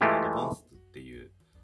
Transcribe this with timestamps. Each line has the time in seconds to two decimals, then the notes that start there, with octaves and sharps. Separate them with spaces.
0.01 E3 G#3 A3 E4 F4 G4